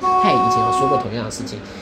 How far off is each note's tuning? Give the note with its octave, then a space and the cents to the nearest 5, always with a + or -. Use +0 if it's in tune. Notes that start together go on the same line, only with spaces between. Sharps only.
F#4 +0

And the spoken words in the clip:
他也以前有说过同样的事情，